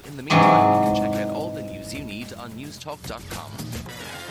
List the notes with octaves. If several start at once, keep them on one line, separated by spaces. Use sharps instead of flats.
G#2 C3 E3 F#3 G#3